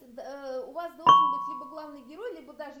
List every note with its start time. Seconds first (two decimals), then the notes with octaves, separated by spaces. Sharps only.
1.07 B5 C#6